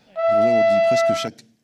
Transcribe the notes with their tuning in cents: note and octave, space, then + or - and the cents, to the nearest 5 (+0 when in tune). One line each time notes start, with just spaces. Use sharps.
E5 +20